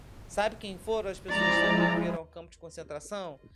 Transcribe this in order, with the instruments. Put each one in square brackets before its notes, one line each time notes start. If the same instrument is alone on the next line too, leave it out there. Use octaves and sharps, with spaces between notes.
[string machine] F3 G#3 E4 [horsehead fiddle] D5 A#5